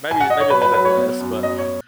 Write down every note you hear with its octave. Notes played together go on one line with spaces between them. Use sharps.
G#5
F#5
D#5
C#5
F#3 B4
B4
F#3 B4
C#5
B3
F#2
F#2 D#5
C#5